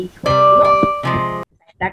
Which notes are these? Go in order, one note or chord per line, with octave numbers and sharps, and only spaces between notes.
C3 G3 D5
D5
C3 F3 G#3